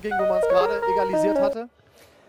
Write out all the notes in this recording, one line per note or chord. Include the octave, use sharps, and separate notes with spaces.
F#5
D#5
D#5
A#4
C#5
G#4
A#4
A#4
D#4
C#4